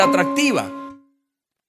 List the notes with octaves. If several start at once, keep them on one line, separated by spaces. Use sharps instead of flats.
C#4 C6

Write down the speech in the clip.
atractiva.